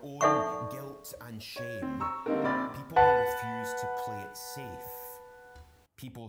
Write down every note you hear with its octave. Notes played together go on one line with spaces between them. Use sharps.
D#4 A4 D5 E5 F#5 C#6
C#5
C4
A#5 C#6 E6
D3 G3 A#3 C4 D#4 A#4
A#1 C4 D5 B5 F6 A6
B4 F#5 A5